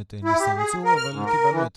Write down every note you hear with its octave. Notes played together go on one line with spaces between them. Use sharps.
E4
G4
G#4
A#4
F6
G#2
A#4
E3